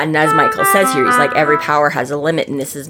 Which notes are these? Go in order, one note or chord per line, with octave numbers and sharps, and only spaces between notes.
A4
G4
C4
B3
E4